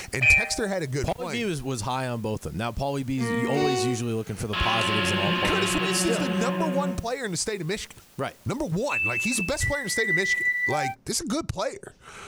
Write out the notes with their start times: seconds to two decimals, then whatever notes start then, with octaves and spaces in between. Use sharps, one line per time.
0.21 D5 D#5 G5
3.18 A#3
3.53 F#4
4.53 F3 F#3
8.90 E7
9.61 B6
10.70 G5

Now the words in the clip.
And Texter had a good Paulie point. B was, was high on both of them. Now, Paulie B's always usually looking for the positives in all But players. Curtis Williams is the number one player in the state of Michigan. Right. Number one. Like, he's the best player in the state of Michigan. Like, this is a good player.